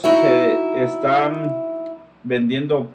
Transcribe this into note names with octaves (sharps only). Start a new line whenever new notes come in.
D#4 E4 F#4 E5